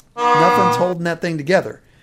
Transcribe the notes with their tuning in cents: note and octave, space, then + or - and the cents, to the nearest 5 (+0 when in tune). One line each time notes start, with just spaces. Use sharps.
D#3 -30 B3 -40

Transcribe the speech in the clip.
nothing's mm-hmm. holding that thing together,